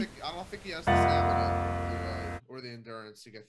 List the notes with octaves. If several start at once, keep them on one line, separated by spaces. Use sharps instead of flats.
C2 F2 A#3 F4 F#5 A6